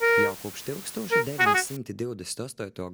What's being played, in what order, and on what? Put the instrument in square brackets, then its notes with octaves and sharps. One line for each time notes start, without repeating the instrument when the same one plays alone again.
[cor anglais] A#4
A#4
F#4
G#4
F#4